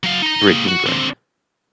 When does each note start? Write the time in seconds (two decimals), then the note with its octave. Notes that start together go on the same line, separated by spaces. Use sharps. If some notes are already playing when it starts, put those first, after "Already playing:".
0.03 F#3 F5
0.22 D#4 A#5
0.48 A#3 G#4
0.68 F#4
0.86 D3 C4